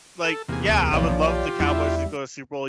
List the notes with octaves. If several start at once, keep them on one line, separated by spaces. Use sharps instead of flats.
A4
E2 C3 A#3 G#4
D2
B1 A#2 D#3 F3 C#5 D5 F5
F4 G4
E2 G3 D4 E4 E5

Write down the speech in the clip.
like. Yeah, I would love the Cowboys to go to Super Bowl.